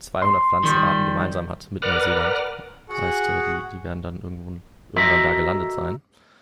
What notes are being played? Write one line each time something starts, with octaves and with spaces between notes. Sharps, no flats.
C6
D#3 G3
A#4 B4 D5 F#5 F6
F#4 G#4 F#5
F#4 A4 A#4 D#5 E5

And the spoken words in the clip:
200 Pflanzenarten gemeinsam hat mit Neuseeland. Das heißt, äh, die, die werden dann irgendwo, irgendwann da gelandet sein.